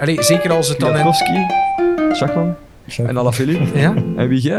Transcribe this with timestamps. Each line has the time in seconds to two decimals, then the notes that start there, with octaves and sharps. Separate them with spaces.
0.18 D5
0.33 G#4
0.50 B4
0.85 D#5
0.98 G5
1.21 F#5
1.35 G#5
1.50 G5
1.78 F4
1.98 D#4
2.11 F5
2.28 D4
3.55 E3 F3 A3 C4 G#4 B4